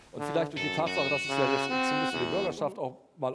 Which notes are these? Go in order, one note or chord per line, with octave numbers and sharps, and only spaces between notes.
D3
F#2 A4
F#4
C#3
C4
E2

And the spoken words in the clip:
Und vielleicht durch die Tatsache, dass es ja jetzt zumindest für die Bürgerschaft auch mal